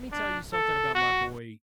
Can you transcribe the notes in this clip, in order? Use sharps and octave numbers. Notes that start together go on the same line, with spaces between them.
D4
A4
F#4